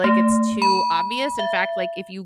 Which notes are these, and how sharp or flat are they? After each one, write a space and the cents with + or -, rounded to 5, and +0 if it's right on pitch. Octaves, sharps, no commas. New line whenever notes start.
A3 +25
B5 -25
E5 +30